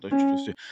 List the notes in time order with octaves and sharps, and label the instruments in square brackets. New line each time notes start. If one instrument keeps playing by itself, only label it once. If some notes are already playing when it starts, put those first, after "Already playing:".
[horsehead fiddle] C#4